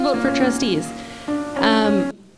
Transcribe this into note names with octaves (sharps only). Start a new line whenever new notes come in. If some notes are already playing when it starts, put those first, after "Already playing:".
Already playing: F4
A#3
C#4
A#3
D4
C#4
C#4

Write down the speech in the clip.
vote for trustees. Um,